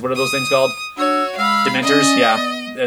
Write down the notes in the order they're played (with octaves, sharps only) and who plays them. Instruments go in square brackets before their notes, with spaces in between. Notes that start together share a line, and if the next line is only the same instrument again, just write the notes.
[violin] D#6
[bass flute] D4 [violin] F#4 C#5 [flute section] E6
[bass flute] G#3 [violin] F5 B5 [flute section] E6 F6
[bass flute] C#4 [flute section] D5 D#6 [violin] D#5
[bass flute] B3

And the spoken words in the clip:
What are those things called? Dementors, yeah.